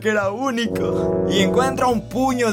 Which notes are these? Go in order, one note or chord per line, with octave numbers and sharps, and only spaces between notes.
F#2 E3